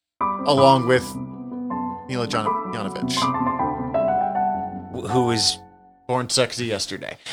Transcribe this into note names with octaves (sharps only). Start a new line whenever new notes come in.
G3 B5 D6
C4
E3 B5 D6
E3
C2
C3
B3
B3
F#2 A5 C6
B3
G3
D3
E6
A3 B5 D6
F#3
F#3
C3
C6
C3 B5 D6
A5 C6
C3
A5 C6
D2 G5 B5
C3
G3 E5
F#5
G3 G5
G3 F#5 A5
F#1
F#2
F#1
F#1 F#5 A5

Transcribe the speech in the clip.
along with Milla Jon- Jovovich, Wh- Who is born sexy yesterday.